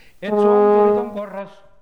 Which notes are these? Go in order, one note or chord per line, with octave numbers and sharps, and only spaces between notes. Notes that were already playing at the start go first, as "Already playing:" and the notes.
G#3